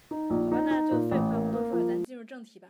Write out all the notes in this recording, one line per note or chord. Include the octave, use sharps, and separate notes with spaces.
D#4
A#1
D#4
D#4
A#2
A1
A#3
A#3
F3